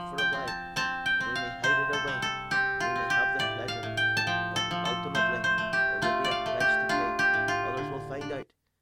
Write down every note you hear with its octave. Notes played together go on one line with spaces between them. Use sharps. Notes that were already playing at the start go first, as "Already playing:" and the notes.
Already playing: F3
G5
C4
A5
C4 A5
G5
C4
F5
C3 C5
A4
G3
A4
C4 G4
F4
C4
G4
A2 D5
F5
A2
G5
A5
F3 G5
A4
F3
A4
A3 C5
C5
A3
G4
A3 F4
D5
F5
A3
G4
D4 F4
G4
A2
F4
D3
D4